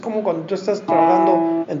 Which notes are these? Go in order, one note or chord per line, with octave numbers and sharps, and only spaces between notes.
E3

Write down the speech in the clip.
como cuando tú estás trabajando en